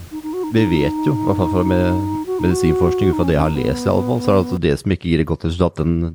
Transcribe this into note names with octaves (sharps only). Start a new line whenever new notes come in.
D#4
D#4
F#4
D#4
D#4
F#4
D#4
F#4
D#4
C#4
C#4
D#4
B3